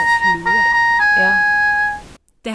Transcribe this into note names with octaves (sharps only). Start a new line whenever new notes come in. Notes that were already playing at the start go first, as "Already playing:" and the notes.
Already playing: A#5
A#5
A#5
G#5